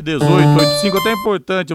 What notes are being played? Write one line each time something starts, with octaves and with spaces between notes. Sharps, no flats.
D3
D3
D5
C6